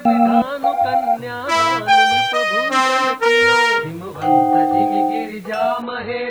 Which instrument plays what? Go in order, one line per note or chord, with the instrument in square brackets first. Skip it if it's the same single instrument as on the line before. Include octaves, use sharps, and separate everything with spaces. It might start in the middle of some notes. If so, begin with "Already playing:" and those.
[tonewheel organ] A#3 F5 G5 E6
F5 G5
[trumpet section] E4
G5
D#5
C4
A#4
[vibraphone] D#4 C5 F#5 G5
E5 F#5